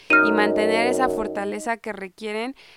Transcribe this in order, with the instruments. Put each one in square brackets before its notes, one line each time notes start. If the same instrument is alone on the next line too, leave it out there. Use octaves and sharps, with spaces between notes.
[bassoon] F#2 [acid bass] D#4 [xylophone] F6 D#7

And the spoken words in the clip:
y mantener esa fortaleza que requieren